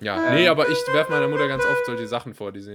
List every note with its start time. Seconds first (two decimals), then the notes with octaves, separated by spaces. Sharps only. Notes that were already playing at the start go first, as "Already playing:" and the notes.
0.15 E4
0.63 B4
0.87 C5
1.10 B4
1.36 C5
1.58 B4